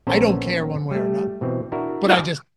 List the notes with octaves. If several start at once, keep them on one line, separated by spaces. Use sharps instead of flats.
A#1 B3 C#4 A4 C5 A#5
G3 A3
B2 E3 C4
D4 E4 F#4 A#4